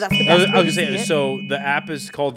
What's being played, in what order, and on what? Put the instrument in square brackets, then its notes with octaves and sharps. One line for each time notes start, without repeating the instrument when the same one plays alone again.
[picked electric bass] D3 G3 G#3 [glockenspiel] C#7 D#7 F#7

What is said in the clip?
that's the I was, best I was to gonna say, so the app is called